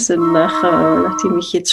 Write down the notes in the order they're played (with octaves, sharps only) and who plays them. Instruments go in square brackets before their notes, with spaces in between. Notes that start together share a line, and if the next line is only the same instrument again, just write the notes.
[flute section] D#4 C6 C#6 E6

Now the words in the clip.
sind, nach, äh, nachdem ich jetzt